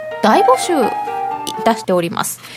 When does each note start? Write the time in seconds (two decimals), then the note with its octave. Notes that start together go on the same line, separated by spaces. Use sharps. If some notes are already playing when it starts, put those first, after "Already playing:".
Already playing: D#5
0.11 A#4
0.36 E4 G5
0.45 F#5
0.54 F5
0.59 G4 A#4 F#5
0.83 D#4 G#5
1.06 G4 A#4
1.31 D4 A5
1.54 F#4 A4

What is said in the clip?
大募集いたしております